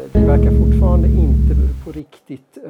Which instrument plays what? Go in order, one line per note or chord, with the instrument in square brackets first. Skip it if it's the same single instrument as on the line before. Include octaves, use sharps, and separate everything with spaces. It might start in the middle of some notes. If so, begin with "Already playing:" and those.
[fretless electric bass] D1 A2 G#3 [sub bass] C2